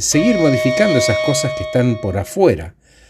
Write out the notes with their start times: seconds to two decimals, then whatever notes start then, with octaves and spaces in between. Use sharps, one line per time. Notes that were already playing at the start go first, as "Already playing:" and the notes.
0.12 D#5 C#6